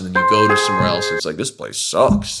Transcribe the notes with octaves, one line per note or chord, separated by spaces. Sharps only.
C5
G#4